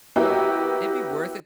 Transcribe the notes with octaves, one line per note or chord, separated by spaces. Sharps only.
F#3 B3 E4 F#4 G4 A#4